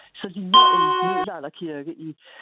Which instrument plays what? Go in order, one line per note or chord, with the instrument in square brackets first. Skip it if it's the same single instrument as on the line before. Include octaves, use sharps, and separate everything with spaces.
[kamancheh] F#4 [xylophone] C6